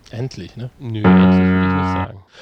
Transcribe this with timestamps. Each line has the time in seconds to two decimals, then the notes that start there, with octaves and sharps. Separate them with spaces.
1.04 F#2